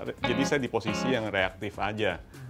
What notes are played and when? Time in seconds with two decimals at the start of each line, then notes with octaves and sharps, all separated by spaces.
0.24 F3 G#3 C#4
0.88 F3 G#3 C#4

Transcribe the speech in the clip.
jadi saya di posisi yang reaktif aja.